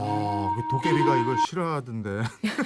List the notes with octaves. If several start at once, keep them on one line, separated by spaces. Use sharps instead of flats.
D#4
D#4
F4
D#4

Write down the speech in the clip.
어, 그 도깨비가 이걸 싫어하던데.